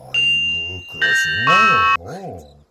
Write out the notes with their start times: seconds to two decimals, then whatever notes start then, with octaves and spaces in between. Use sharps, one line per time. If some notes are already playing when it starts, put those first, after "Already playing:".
0.14 F7
1.01 G6 A6 A#6 F#7
1.47 C#6 E6 F#7